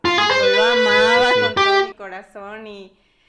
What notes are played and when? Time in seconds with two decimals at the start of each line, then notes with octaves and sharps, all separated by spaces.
0.05 F4
0.18 G#4
0.31 C5
0.43 B4
1.57 G4